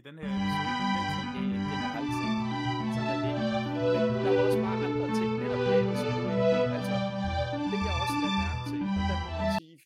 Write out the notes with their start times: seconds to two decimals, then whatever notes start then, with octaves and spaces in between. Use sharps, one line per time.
0.22 G3 G5 B5
0.37 G2
0.51 D3
0.66 B3
0.79 G3
0.94 G2
1.09 D3
1.23 B3
1.37 G3
1.51 G2 G5 B5
1.66 D3
1.80 B3
1.94 D4 A5 D6
2.09 B2
2.24 A3
2.37 B2 G5 B5
2.51 D4
2.65 B2
2.80 A3 E5 A5
2.95 B2
3.09 D4
3.23 B2 D5 G5
3.37 A3
3.52 B2
3.66 D4 B4 E5
3.81 B2
3.95 A3
4.08 B2 G4 B4
4.23 D4
4.38 B2
4.52 A3 A4
4.67 B2
4.81 D4
4.94 B2 A4
5.09 A3
5.24 B2
5.37 B3 G4 B4
5.52 B2
5.66 G3
5.80 B2 A4 D5
5.95 B3
6.09 B2
6.24 G3 B4 E5
6.37 B2
6.52 B3
6.66 B2 D5 G5
6.80 G3
6.95 B2
7.10 G3 D5 G5
7.24 E2
7.37 B2
7.52 D4 A5 D6
7.66 G3
7.81 E2
7.95 B2
8.09 D4
8.24 G3
8.38 E2
8.53 B2
8.66 D4
8.81 G3 G5 B5
8.96 E2
9.10 E3
9.23 E2 E5 A5
9.39 G3